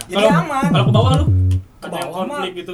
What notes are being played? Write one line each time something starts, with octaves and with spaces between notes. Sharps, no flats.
E3
E3
D#3
B2
A#2
G#2
F#2
D#3
E2
F#2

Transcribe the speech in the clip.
jadi Kalau- aman Kalau ke bawah lu ke bawah mah konflik gitu.